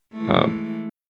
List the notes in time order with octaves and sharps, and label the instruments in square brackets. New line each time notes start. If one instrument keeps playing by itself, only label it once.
[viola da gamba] E3 G#3 A3